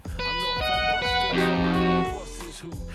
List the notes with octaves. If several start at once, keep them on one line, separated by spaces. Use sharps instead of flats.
B4
D#5 F#5
B4
F2 D#4 F#4 G4
F#4